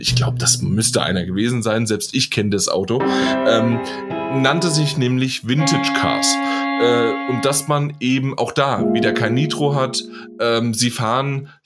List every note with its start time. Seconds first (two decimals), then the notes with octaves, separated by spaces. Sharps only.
0.08 B2 D#3
3.00 G3 C4 G4
3.22 C5 E5
3.72 G#4
4.10 E4 G#4
5.58 C#4 F5
8.78 G#3 A#3 F4 G#4 E5 F5